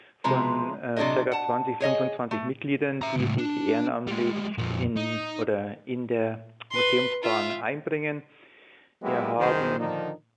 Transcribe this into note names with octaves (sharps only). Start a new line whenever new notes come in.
C3 F3 G#3 B4 A#5
C3 F#3 D4 F#4 G#4 D#5
F#5 A5
G#4 C#5 D#5 G#5
A3
E5 A#5
C#2 A2
D4
G3 G#3
F2 A#2
D#4
B4 C6
F4 E5
F#3 G#3 A#3 B3 E4 G4
C2 F#2 D#3 G#4 C5
D3 D#3 F3 D4 D#4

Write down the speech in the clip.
von äh, ca. 20, 25 Mitgliedern, die sich ehrenamtlich in oder in der Museumsbahn einbringen. Wir haben